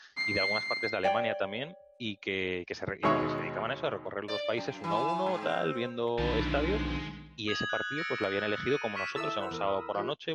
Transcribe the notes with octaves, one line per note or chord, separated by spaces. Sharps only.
C7
C#5 D5 G5
D#2 B2 G#3 C#5 E5
D5
F#2
E3
G#2
C4
B1 D3 D#3 F3 B4 A5
G#3
D#6 G#6 F7 F#7
F#6
E6 A6 A#6 C#7 D7
D#7
C#6 F6 B6 D#7 E7
D#3 E4 A4 E5 A5 E6
B4 C5 F#5 B5
E2 A#4
B5 D#6
E3 D#4 F4 G4 C5